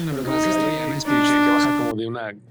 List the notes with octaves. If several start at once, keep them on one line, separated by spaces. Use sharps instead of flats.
D#4
D4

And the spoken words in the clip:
no, pero pero como que la vi no que, que- que baja como de una,